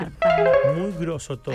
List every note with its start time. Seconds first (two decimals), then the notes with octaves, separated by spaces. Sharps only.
0.22 E5
0.30 F5
0.38 G#4
0.46 C5
0.53 C#5